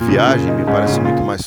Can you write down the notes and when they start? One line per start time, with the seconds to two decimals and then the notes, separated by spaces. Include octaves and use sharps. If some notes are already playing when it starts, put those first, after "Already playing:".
Already playing: A#2 A#3
0.08 C#3
0.27 C#3
0.48 D#4
0.67 G#2 C#4
0.86 C#3
0.93 A#2
1.05 F4